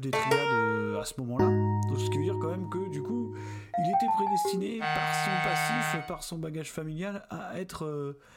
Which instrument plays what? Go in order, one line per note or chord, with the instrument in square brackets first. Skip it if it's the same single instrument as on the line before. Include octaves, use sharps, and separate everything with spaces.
[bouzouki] A3
A#4
[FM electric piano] G#2 D#4 F#4 A#5
[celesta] F5
G5
A5
G#5
G4
[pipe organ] D#3 [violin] F#5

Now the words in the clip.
des triades euh, à ce moment-là. Donc, ce qui veut dire quand même que du coup, il était prédestiné par son passif, par son bagage familial, à être, euh,